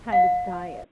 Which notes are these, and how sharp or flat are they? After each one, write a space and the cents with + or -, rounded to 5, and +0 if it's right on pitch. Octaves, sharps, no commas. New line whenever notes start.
F5 +45